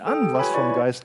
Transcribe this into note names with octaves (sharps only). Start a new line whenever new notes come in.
A4 G5 D#6
G4
F4 B4 C#5 G#5 B5
E4 F4 B4 C#5 D5 C#6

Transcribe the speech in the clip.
an, was vom Geist